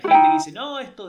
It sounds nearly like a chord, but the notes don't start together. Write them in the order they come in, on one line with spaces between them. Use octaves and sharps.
F#4 E4 G5 D#4